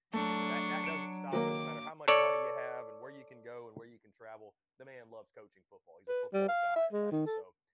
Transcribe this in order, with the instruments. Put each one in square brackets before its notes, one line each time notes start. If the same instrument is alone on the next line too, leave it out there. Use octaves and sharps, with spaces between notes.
[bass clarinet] F#3 [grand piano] A3 [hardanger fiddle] D4 C#6
[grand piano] C#7 D7 E7
[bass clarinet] D#3 [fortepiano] F#3 A#3 [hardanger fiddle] D6
[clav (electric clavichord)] A4 C#5 D5
[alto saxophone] B4
G3
F5
E5
G#3
D#3
A4